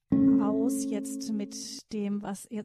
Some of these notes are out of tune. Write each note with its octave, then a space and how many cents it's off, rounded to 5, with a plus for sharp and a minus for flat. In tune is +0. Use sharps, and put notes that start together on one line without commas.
A3 +0 C#4 -35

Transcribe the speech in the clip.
aus jetzt mit dem, was